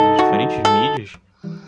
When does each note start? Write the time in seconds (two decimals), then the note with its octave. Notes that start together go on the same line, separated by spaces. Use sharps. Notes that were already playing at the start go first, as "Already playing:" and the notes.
Already playing: D#4 A4
0.19 F#4
0.65 A4